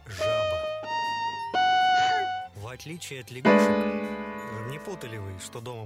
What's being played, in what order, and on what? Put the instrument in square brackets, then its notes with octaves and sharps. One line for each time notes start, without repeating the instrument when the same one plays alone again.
[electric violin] D#5
A#5
F#5
[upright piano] G#3 A3 D4 B4 D5